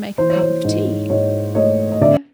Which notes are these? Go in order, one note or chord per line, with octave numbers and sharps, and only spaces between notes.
E3 C5
C#5
C5
G#2
G#2 C#5
A3 C#5 D#5
D#5
D3 D5 E5